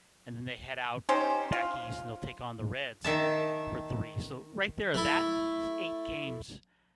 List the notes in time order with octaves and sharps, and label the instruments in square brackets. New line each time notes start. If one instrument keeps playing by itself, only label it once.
[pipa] C#4 D#4 G4 C5
F4
[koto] D#3 E5 A5
[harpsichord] A3 E4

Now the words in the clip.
and then they head out back east and they'll take on the Reds for three. So, right there, that eight games